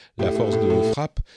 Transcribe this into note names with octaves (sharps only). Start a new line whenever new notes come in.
A2 G4
A3
A2
A2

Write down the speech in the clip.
la force de frappe